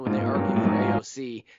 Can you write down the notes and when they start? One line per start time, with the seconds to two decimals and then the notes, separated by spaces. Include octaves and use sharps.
0.06 G#2 F4
0.20 A#3
0.35 G2 F#3
0.49 F#3
0.56 A2
0.64 G#2 F#3
0.79 F4